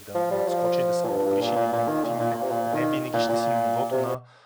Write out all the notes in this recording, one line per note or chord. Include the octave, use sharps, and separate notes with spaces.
F3
G3
F3
A#2
G2
G2
A#2
A#2
A#2
D#3
A#2
A#2
A#2
C3
A#2
D#3
A#2
A#2
C3